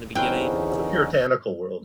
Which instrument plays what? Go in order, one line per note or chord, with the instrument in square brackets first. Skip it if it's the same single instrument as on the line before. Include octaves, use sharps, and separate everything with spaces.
[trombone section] E2 [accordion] D3 C#4 D#4 [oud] C4 [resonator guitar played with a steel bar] F4 B4 G5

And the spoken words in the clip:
the beginning, But the puritanical world.